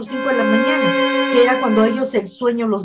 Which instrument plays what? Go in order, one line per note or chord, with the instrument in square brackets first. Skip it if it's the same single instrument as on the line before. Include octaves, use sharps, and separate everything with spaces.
[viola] C#4 C5